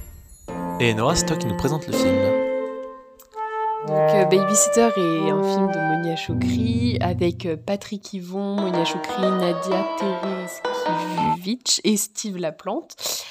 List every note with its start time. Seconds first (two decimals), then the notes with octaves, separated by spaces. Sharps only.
0.48 F2
1.09 F3
1.93 C4 A4 C5
3.35 A4
3.82 D#3
4.35 D5
5.15 G3
5.67 G5
6.28 F#2 A#2 F#3 B3
8.58 E4
8.74 D#3
9.09 B3
9.23 D#5
9.43 C#5
9.71 E4
10.00 F3
10.23 E5
10.65 B4
10.86 D#4
11.17 A4